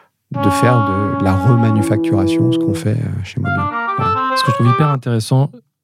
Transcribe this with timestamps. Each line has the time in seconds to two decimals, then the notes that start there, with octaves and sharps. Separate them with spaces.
0.37 C#4
1.74 E3
3.45 F5
3.57 D4
3.71 A#3
3.88 G4
4.00 A4
4.15 C4
4.30 C5
4.47 C#5
4.65 G4
4.80 A4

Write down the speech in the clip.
de faire de la remanufacturation, ce qu'on fait euh, chez Mobion. Voilà. Ce que je trouve hyper intéressant